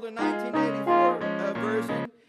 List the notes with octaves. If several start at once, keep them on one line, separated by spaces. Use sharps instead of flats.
G#3 D#4 F4 G#4
C#3 G#3 C#4 D#4
F3 A#3 D#4 F4 G#4
F3 G#3 C#4
A#2 A#3 C#4
C#3 F3 G#3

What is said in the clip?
the 1984 uh, version,